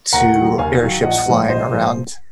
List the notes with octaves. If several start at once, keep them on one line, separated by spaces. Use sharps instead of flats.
D#2 F#5 A#5
D#3
F#3
D#2 F5 G#5
D#3 F#3
A#1 D#5 F#5
G#2 F3 G#3
A#1 C5 D#5
G#2 F3 G#3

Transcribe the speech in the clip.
to airships flying around